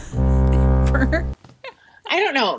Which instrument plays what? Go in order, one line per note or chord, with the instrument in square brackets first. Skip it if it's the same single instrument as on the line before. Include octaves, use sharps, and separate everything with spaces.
[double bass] C2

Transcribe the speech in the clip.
I don't know.